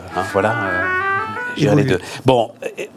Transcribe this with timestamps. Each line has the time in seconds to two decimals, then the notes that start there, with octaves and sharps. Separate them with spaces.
0.12 E4
0.30 D4
0.47 D4
0.65 E4
0.83 F#4
1.01 G4
1.19 A4
1.37 B4